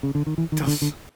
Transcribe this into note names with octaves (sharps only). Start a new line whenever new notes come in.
C#3
D3
D#3
E3
D#3
D3
D3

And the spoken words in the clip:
dat is,